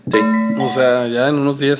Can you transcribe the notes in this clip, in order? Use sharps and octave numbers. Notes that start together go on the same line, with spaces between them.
A3
B6
F#5